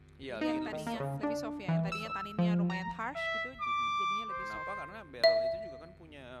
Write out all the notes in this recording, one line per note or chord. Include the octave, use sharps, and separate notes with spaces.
D#4
D#3
A#3
C#3
D4
E3
E6
F3
A#5
E5
D6
C5
E5